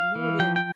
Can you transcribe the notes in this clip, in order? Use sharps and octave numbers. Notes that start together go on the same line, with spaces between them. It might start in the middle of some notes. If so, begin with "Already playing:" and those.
Already playing: F5
E3
F3 G5
G5